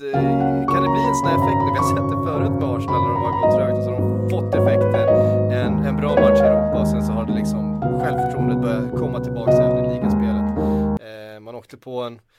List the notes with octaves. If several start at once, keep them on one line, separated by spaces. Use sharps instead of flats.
C#2 C#3 F#3 A#3 C#4 F5
F#5
C#2 C#3 F#3 A#3 C#4 C#6
A#5
B5
G#1 F#2 C#3 B5
A#5
B5
G#1 F#2 C#3 C#6
G#1 F#2 C#3
G#1 F#2 C#3 B5
A#5
B5
A#5
G#1 G#2 F#3 B3 D#5
G#1 G#2 F#3 B3
G#1 G#2 F#3 B3 C#5
C#5
B4
C#5
G#1 G#2 F#3 B3 D#5
D#2 D#3 G#3
B4
D#2 D#3 G#3 C#5
F5
D#5
D#2 D#3 G#3
D#2 D#3 G#3
C#2 B2 F#3 B3 F5
F#5
F5
F#5
C#2 B2 F#3 B3
C#2 B2 F#3 B3
C#2 B2 F#3 B3 D#5
D#2 D#3 G#3
D#2 D#3 G#3